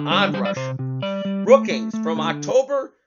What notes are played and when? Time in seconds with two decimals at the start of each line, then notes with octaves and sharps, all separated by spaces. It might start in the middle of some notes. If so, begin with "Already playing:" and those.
Already playing: D3
0.11 G3 C5
0.22 D5
0.34 G3 C5
0.45 D5
0.56 C3 C5
0.79 C3
1.02 G3 D5
1.25 G3
1.48 A3
1.71 A3
1.93 A3
2.16 D3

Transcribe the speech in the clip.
on Russia. Brookings from October